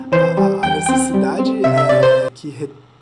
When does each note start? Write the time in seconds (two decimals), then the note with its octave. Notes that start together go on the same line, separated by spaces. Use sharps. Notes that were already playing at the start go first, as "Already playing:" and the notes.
Already playing: C4
0.12 E3 C5
0.37 G3
0.63 E2 G5
0.86 C4 G5
1.14 G3
1.39 C4
1.64 C3 E5
1.77 E5
1.89 C3 D5
2.03 C5